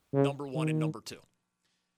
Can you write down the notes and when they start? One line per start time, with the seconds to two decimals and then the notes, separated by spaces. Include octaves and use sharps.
0.13 C#3
0.55 D#3